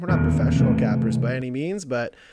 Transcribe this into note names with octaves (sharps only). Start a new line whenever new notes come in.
D#1 E2 D3
C3 E3 G#3 A3